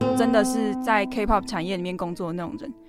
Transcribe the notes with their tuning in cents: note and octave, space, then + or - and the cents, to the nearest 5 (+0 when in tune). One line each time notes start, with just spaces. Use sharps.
C4 -35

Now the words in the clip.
真的是在 K-pop 产业里面工作的那种人，